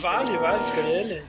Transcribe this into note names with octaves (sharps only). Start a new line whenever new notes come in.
D#2 A#2 B3 D4 A#4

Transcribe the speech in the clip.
vale, vale escolher ele?